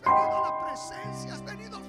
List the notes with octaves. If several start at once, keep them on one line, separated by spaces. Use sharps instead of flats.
D#5 F#5 G5 B5 C6